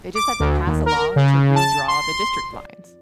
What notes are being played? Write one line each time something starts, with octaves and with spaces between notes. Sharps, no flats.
D6
D2
D#2
A#4
C#3
A5
C6